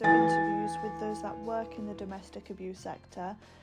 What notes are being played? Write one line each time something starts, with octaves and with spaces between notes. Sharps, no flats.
E3 G#5 A6